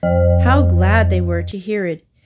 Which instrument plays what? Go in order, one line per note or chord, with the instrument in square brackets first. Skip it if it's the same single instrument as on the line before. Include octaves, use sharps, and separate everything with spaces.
[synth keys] F2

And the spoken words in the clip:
How glad they were to hear it